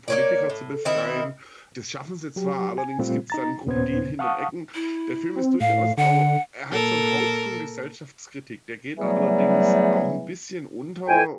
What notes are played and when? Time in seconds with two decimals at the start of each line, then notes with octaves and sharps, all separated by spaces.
0.08 A#3 C#5 D5
0.50 A2
0.85 D#3 C4 E4
2.36 F#3 G4
2.78 G#5
2.99 A#2 G3 A3 C4 F4
3.30 D#4 A#5 A6
3.66 D#2 A#2 B3 C#4 C5 G#6
4.19 F5 F#5 A5 C#6 D#6
4.75 E4
5.36 C4
5.61 A2 F5
5.97 D3 F#5
6.71 A#2 A4 A#4
8.97 C#3 E3 F#3 G3 A3 B3
11.08 F2 A2 G5 G#5